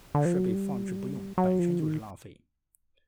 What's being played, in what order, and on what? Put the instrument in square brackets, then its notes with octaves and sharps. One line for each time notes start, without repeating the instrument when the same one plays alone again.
[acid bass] D3
F3
F#3
G3
F#3
G3
F#3
F3
D#3